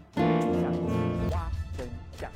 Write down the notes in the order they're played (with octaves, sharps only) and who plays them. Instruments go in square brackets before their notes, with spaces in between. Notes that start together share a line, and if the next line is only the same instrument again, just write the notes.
[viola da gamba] E3 A3 A#3 [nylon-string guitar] D4 F4
[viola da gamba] F2 E3
F2 A#2 A3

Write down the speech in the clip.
跟俊相一起挖真相。